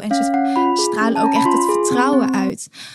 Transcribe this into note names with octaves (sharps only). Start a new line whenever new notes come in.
C#4 F5
C#4 F#5
F4 B5
G#4
C#4
A5
C#4 A#5
B5
F4 C6
G#4
C4
C4